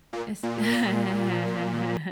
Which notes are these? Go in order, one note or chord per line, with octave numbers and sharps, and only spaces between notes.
A#2
A#2
A#2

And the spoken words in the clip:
Es